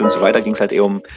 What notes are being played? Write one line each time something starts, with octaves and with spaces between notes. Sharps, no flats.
D4 F4 A#4 C5 C#5 D#5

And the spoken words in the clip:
und so weiter, ging es halt eher um